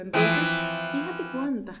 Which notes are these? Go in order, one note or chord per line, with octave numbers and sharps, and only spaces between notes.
E3 F3 C4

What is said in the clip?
Entonces, fíjate cuántas